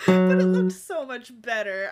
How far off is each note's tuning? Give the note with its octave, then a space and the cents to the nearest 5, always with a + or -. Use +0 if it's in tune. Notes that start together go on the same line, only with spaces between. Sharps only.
F#3 -5